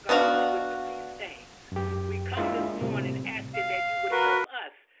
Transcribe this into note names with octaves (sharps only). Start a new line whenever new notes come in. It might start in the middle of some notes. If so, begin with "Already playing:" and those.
B3 D4 F#4 F5
F#2 G4
G#3 A#3 D4 E4 F4 E5
A2 C3 G3
F5
F#4 A#4 B4